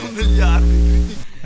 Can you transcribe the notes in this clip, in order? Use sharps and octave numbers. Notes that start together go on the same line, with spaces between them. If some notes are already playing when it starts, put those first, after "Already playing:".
A#1